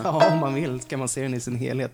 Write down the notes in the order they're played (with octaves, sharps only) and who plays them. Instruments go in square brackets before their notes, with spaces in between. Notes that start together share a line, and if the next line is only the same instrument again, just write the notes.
[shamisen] D#4 E5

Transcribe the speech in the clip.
ja, om man vill ska man se den i sin helhet.